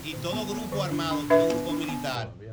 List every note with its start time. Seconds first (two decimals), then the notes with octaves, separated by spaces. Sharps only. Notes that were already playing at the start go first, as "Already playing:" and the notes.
0.13 D3
0.33 B3
0.52 B3
0.72 D3
0.91 D4
1.11 D4
1.30 D4 B4 E5
1.50 B3
1.70 D4
1.89 B3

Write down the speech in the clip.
Y todo grupo armado, todo grupo militar,